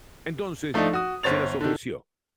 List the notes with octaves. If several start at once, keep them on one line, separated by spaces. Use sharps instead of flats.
F3 A3 D4 D#4
F#4 D#6
G1 C5 C#5 A6 F7
D3 D#3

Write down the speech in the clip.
Entonces se las ofreció